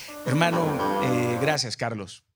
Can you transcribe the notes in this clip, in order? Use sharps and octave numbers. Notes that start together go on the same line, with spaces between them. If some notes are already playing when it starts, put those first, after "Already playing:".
D4
B2 D4
A3
G2
F2 F4
G2 F4
D4
D4
C4